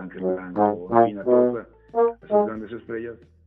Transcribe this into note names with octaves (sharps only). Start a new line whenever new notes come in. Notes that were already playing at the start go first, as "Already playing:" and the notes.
F#2
G#2
A#2
B2
A#3
G#3